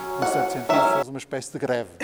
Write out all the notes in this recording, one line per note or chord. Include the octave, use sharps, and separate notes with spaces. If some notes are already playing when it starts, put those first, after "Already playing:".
Already playing: F#3 C#4
F#5
F#3 C#4 E5